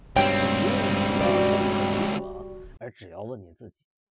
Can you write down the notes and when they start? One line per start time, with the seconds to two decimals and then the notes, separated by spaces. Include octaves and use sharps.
0.17 C#2 G2 B2 G3 C4 C#5 G5
1.21 F#4 D5